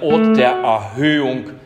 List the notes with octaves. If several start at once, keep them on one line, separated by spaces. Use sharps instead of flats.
A3
F#4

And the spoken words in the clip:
Ort der Erhöhung